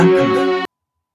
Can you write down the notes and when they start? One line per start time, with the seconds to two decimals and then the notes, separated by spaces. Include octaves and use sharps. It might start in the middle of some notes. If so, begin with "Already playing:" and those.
Already playing: F#3 C#4
0.10 F#4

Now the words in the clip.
a entender.